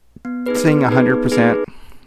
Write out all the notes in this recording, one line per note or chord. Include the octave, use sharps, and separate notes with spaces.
B3
D#4 G#4 B4
B3
D#4 G#4 B4
B3
D#4 G#4 B4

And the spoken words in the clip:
saying hundred percent